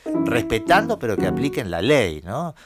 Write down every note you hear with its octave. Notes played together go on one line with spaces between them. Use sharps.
D#4
F#2 E3 E4
F#2 E3
D#2 C#3 F#3 F#4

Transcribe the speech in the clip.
respetando pero que apliquen la ley, ¿no?